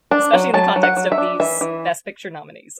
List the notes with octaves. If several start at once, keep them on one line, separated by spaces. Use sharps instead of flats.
D4
F#3
F#3 A5
F#3
F#5
F#3
E5
D4
E3 E5
E3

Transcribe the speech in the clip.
especially in the context of these Best Picture nominees.